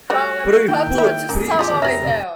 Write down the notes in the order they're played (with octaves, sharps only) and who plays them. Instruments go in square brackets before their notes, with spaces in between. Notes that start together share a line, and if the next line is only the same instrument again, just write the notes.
[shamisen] G3 A3 [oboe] F#4
[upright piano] D#3 A#3 E4 [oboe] G5
[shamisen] E5
[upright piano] A1 E2 [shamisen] A#3
[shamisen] F4 G#4 [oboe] G4
[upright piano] F1 G4 [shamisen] D5 E5 [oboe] A#5